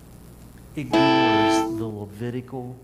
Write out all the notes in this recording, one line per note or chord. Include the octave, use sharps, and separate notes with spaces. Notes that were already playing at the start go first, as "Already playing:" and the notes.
E4 A4 G5 A5